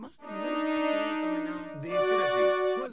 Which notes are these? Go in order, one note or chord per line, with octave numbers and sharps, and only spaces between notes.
D4 D#4
F#4 D5